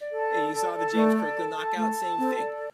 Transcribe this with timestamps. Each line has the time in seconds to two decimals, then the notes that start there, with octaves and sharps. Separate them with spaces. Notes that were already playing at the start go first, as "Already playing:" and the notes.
Already playing: D5
0.11 A4
0.31 D5
0.53 A4
0.72 A4
0.93 A3 D5
1.14 A4
1.35 A5
1.55 A4
1.76 A3 A4
1.97 A5
2.17 C4 A4
2.38 D5